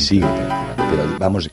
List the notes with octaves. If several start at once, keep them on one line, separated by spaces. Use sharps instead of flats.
C#3 F#3 C#4 E4 G5 B5
G5 B5
B2 G3 D4 G5 B5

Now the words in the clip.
Se sigue practicando, pero vamos,